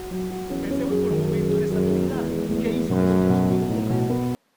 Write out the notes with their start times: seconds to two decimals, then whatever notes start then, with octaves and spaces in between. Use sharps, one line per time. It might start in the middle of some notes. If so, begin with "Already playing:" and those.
Already playing: F#4
0.11 F#3
0.30 F#4
0.50 E2 C#4
0.71 C#4
0.90 F#2 G#4
1.11 D#3
1.30 G#4
1.50 G#4
1.70 F#2 G#4
1.90 D#4
2.10 E2 G#3
2.30 G#3
2.49 E2 A3
2.70 A3
2.89 F#2 B2
3.09 A4
3.29 B2
3.49 B2
3.69 A2 D#4
3.90 B2
4.10 B3